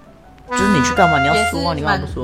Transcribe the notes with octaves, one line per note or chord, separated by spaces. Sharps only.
B3
F5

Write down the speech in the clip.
就是你去干嘛？你要说啊，你干蛮嘛不说？